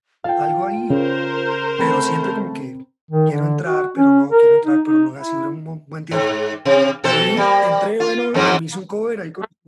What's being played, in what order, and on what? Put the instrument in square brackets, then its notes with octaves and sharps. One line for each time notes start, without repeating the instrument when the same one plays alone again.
[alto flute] F4 [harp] A4 G5 [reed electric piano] F5
[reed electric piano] C#3 [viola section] A#4 C5
[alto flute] A3 [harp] C4 B5
[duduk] D#3
D3
F#4
C#4
A#4
D#4
D#4
E4
[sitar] G#2
C3
B2 A4 C5
G3 A#3
F4
F2 G#2 G#3